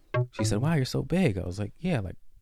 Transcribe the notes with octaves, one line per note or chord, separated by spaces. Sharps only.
B2
A2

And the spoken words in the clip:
She said, "Wow, you're so big." I was like, "Yeah, like